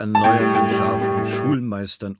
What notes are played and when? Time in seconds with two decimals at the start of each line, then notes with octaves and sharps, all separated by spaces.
0.15 A5
0.24 A2 G5
0.40 G3
0.55 A2 G5
0.71 G3
0.86 A2
1.01 G3
1.17 A2
1.33 G3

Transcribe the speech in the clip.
erneuernden Schar von Schulmeistern